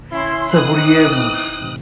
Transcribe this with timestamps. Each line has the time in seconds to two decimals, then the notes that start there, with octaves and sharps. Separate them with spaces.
0.12 C#4 E4 C6
0.51 E3 C4 D#4 D#6 F#6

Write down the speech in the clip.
saboreemos